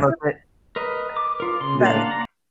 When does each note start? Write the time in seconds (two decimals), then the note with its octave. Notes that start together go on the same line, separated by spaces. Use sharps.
0.76 A#4 B4 D#5
1.17 D6
1.40 F4 A#4
1.61 C#3 C6
1.84 A#3 D4 F5 F#5 A5
2.11 A#5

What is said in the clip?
no. Dale. Dime.